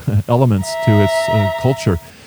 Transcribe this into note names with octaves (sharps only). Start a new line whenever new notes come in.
E5 A#5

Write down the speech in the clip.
elements to its uh, culture.